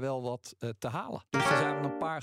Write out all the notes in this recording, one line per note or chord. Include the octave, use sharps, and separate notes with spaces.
A#3
G4
C#4
D4